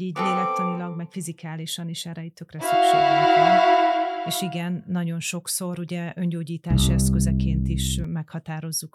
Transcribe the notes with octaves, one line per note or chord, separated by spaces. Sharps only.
B3 C4 A4 D6
E4 F#4 F5
C2